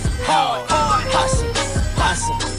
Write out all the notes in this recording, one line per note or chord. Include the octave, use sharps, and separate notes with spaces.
B4
G5
B4
E6
D#6
C5
A#4
C#5
C#5
D#5
G6
A#5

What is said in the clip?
hard. Hard. Hustle, hustle,